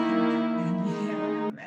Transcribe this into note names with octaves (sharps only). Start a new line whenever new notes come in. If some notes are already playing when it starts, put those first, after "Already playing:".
Already playing: D#3 A#3 E4
D#3 G#3 D#4 G#4